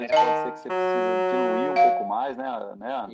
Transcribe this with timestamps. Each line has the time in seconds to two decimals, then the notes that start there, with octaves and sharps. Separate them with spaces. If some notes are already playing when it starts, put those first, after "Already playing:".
0.12 D#3 D#5 A5
0.70 F#3
1.76 F5